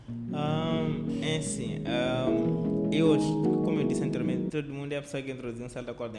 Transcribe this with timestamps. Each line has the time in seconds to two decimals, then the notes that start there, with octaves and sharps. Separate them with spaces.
0.08 A#2
0.28 F#3 C#4
0.48 A#2
0.68 F#3 A#3 D#4 G#4
0.87 D#3
1.07 A#3 C#4
1.27 B2
1.46 G#3 D#4
1.66 D#3
1.86 G#3 C#4 E4
2.05 B2
2.26 A#3 E4 G#4
2.45 E3
2.65 G#3 C#4
2.84 G#3
3.04 D#4 G#4
3.24 D#3
3.44 F#3 A#3 D#4 F#4
3.63 G#3
3.83 B3 E4
4.02 D#3
4.22 F#3 A#3 D#4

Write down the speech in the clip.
Um, é assim, um, eu, como eu disse anteriormente, todo mundo é a pessoa que introduziu um salto de corda